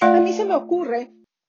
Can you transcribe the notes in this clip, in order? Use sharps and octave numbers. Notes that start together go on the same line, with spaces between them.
A3 F4 D5 F5 F#5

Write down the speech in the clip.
A mí se me ocurre